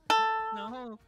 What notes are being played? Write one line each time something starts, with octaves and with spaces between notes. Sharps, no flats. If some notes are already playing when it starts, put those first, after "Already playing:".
A4